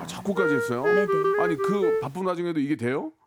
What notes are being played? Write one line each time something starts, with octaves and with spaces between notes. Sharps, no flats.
A#4
G#4
G4
G4
G#4
G4
A4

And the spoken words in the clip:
아, 작곡까지 했어요? 네네. 아니 그 바쁜 와중에도 이게 돼요?